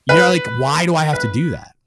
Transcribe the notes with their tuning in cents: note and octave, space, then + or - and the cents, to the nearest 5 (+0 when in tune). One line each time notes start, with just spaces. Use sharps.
B4 +5
B4 -10